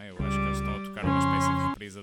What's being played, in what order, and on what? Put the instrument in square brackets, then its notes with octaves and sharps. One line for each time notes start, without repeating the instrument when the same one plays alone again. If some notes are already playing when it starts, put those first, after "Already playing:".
[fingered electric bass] C#2 [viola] G3 D6
[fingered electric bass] F2 C#3 [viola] C#4 C6